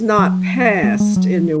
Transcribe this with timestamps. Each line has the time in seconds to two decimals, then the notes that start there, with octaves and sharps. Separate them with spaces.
0.18 F#3
0.83 G#3
1.00 G#3
1.16 F#3